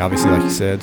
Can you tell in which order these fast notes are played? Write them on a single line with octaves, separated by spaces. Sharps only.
C4 G#4 F3 C#4 F4